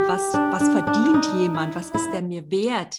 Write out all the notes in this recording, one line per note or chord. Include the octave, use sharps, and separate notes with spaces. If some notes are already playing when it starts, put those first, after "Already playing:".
Already playing: G4
D4
D4
D4
D#4
E4
E4